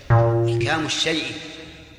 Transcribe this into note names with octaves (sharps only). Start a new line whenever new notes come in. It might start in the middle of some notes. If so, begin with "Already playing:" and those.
A#2